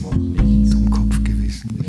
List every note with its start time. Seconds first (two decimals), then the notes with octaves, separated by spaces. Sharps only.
0.12 F2 A3
0.38 A1 G#3